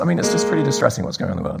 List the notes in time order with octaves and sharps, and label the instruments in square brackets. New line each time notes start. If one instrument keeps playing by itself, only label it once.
[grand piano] G#3 A#3